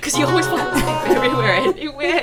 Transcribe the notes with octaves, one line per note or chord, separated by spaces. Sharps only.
C3 F3 G#3 F4
F#4
C#3 F#3 F#4
F#4
C3 F#3 F4
D#4
A#2 F#3 C#4
C4
C3 F#3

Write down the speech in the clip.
Because you always fall asleep everywhere. Anywhere.